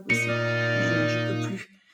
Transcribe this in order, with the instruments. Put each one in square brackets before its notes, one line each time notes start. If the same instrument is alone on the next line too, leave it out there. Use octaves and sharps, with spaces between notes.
[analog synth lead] A#2 [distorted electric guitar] D#4 [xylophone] C#7
[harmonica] D5 F6